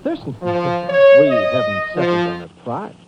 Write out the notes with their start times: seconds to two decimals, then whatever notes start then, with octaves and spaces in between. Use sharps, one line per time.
0.42 F3
0.89 C#5
1.27 D#5
1.96 F3